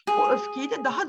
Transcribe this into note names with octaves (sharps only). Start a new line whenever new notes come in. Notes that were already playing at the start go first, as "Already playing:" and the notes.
G#4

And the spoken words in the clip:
o öfkeyi de daha